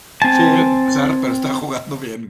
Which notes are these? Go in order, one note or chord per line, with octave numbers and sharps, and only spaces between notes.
C4 G#5 A5